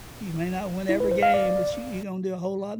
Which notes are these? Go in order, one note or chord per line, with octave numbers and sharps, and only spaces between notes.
E4
B4
C5
F5
D5